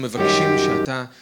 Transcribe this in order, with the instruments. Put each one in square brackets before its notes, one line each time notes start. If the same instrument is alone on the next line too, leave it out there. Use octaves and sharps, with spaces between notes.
[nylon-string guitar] F#2 D#3 G3 [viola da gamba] G4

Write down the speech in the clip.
מבקשים שאתה